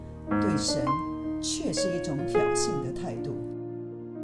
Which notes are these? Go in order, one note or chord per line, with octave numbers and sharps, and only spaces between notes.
G#2
D4
C6
C#5
G#4